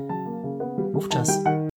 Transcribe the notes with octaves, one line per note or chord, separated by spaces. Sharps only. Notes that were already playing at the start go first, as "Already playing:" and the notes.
Already playing: C#3
F#3 A5
A#3
C#3
B3
G3
G3
D#3 A5
G3 G5
D#3 F#5